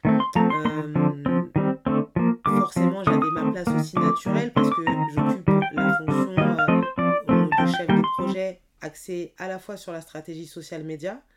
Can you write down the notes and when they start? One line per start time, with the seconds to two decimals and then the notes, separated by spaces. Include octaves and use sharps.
0.05 D#3 A3 C4
0.20 C6
0.35 F3 A3 C4 A#5
0.50 C6
0.65 D#3 A#3 C6
0.95 D3 F3 C4
1.26 F3 C4
1.56 D#3 G3 C4
1.86 D3 A3 C4
2.16 F3 A#3
2.46 D3 G3 A#3 D6
2.76 F3 C4
3.07 D3 A3 C4 D#6
3.22 D#6
3.36 D#3 A3 C4
3.67 D#3 A#3
3.97 D3 F3 A3 C4 D6
4.26 D#3 G3 A#3
4.57 D3 A3 C4 C6
4.72 D6
4.87 A3 C4 A#5
4.92 D#3
5.17 D3 A3 C4
5.48 D#3 G3
5.62 G5
5.77 D#3 G3 C4 F5
6.08 D3 G3 C4
6.37 D#3 G3 A#3 D#5
6.59 F5
6.68 F3 A3 C4 D#5
6.83 C5
6.98 F3 C4 D5
7.29 F3 A3 C4
7.52 A5
7.58 F3 C4 G5
7.74 G5
7.89 D#3 G3 A#3 G5
8.04 C6
8.19 G3 C4